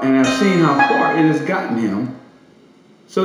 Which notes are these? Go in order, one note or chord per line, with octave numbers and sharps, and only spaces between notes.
C4 D#5
G#5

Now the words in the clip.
and have seen how far it has gotten him. So